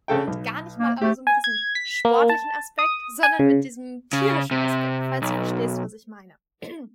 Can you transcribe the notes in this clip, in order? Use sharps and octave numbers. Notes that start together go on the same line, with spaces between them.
C#3 A4 G5
B1
A#3
A3 G4
G#5
G#6
B6
A#3
A5
D#6
G#5
C#3
C#3
C3
B1